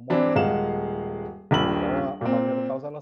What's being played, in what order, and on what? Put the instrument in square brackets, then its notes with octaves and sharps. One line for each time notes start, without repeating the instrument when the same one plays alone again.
[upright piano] E3 C4 D4 E4
D#1 G#3 F5 F#5 E7
D#1 A#1 B5 F#7
A#2 C4